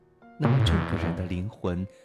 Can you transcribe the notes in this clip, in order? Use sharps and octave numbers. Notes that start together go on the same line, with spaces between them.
A#2
C#3
A2
E2